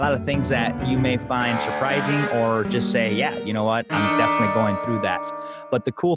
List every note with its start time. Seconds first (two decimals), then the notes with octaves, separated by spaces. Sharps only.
0.02 F#2 A3
0.33 E2 B2 F#3 D4
0.50 D3 A#3 B3
0.78 C2 C#3 F#3
0.95 D2 G#2 B2 D4
1.41 D2
1.90 G2
2.05 G#3
2.65 D#3 F#3 G3 A#3
3.02 A3 B3 A#4
3.90 D#3 A3 D4